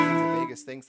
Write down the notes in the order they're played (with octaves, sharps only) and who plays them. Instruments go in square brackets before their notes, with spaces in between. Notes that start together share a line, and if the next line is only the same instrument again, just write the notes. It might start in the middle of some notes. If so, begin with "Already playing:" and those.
Already playing: [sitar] E3 E4 [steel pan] D4